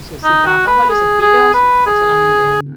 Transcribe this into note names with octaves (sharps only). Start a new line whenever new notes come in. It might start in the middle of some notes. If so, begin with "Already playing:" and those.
D#4
F#4
B4
G#4
G#4
B4
G#4